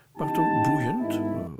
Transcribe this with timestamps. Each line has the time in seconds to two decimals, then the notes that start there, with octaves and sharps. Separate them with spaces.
0.17 E2 C#4 D#4 G4 G5 A5
0.99 G#2 D#3 B3 D#4 E4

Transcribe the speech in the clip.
Maar toch boeiend. eh,